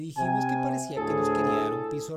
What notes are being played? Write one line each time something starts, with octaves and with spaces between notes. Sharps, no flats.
C3 G#5
D2 A2 G#4 A4